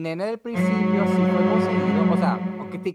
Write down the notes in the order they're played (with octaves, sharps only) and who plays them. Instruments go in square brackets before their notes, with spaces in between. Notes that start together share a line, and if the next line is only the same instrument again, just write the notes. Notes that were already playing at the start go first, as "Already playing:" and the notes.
[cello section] G#2 F#3